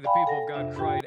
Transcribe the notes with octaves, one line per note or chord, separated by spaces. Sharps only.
D5 F5 G5 G#5 B5
A4 F#5 A#6
F2 C3 D4 E5
G#2 D4 F4 G4 G5